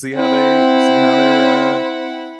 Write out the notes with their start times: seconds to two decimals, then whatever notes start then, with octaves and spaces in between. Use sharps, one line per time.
0.15 C4 E4 F#5